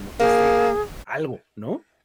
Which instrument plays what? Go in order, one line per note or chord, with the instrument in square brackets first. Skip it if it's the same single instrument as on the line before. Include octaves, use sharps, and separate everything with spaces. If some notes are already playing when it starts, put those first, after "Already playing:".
[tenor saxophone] A#3 [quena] G#4